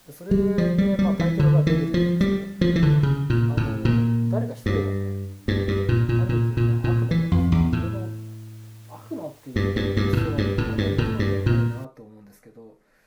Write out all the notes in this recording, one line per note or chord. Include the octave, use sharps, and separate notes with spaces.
G3
F3
G3
G3
E3
D3
E3
F3
G3
F3
E3
D3
C#3
A#2
A2
A#2
G2
G2
G2
A#2
A#2
A#2
A#2
A#2
E3
F2
E2
A2
G2
G2
G2
A#2
A2
G2
A2
G2
A2
G2
A#2